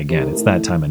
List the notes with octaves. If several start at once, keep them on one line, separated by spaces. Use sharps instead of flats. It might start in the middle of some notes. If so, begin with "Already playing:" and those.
C3
D#3
A2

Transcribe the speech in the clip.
again. It's that time of